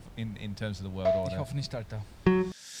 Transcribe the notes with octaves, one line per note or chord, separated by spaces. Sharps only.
E5
F#3